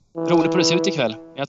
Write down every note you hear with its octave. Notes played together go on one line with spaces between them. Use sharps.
E3